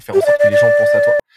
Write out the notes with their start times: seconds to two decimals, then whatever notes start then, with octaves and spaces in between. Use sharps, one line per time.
0.14 G4
0.22 E5
0.26 D5
0.39 D5
0.52 D5